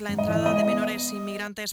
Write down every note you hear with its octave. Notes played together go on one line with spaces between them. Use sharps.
G#2
D#5
E3
G#3 D#5
B3